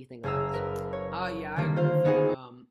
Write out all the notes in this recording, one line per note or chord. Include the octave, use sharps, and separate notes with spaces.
F#1 G#4 F5 A#5 E6
A#4 B4
C#5
D3 D#3 G3 A#3
F4 C5 F5 C6
B3 D#4 F#4 G#4